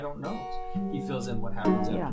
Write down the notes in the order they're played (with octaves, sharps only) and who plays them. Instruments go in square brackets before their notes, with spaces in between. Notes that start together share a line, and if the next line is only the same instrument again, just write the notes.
[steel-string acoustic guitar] F#4 A#4 F#5
[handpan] F#3 G3
[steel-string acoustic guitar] F#3 A3 [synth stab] D#4 F#4 [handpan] G#4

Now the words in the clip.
don't knows. He fills in what happens after Yeah.